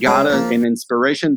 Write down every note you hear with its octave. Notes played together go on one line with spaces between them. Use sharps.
C#3 G#3 G#4
F3 A#3